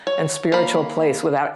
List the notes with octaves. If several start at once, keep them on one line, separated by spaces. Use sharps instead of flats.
C#5
A#3 B5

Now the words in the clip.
and spiritual place without